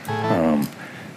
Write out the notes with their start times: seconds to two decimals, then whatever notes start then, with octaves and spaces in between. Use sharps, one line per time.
0.08 A2 G#4
0.24 E3 A4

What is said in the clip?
Um,